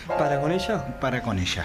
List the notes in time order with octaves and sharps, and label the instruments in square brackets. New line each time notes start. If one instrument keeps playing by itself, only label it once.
[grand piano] C5 C#5 D#5 F5 G#5 A5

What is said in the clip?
Para con ella, para con ella?